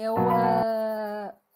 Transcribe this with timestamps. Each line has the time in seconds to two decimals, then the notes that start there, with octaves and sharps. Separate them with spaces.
0.16 B2 F#3 B3 A5
0.30 B5
0.43 F#5 A5